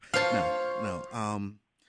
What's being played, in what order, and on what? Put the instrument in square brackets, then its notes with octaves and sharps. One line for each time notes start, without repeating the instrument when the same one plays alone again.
[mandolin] F4 C5 C#5 [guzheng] F5 A5